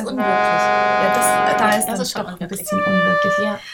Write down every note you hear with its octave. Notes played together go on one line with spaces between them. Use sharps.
F#1 C3 G#3 F#5
D5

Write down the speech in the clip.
Also, unwirklich. Ja, das, da Ja, ist das dann ist doch ein unwirklich. bisschen unwirklich. Ja.